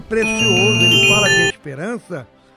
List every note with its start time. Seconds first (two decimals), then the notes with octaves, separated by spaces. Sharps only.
0.22 A3 D#7
0.39 A#2 F7
0.57 A#2 D#7
0.75 A3 D#7
0.81 F7
0.92 C3 G7
1.03 D#7
1.09 F3
1.26 G4 A6